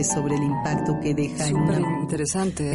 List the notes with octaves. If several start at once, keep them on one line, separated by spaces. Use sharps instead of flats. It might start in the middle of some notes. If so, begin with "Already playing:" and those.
Already playing: B1 A#2 G3
G5 A5
A5 B5
G#5 A#5
F1 D#2 D3 F#3 B3 G5 A5
F#1 F#2 C#3 F3 A5 B5
A5 B5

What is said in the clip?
es sobre el impacto que deja en una interesante.